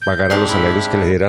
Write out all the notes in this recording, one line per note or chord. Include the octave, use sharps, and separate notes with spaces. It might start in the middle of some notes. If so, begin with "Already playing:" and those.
G6
G#2 C4 D4 G4 C6
E4 B5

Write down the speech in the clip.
pagara los salarios que le diera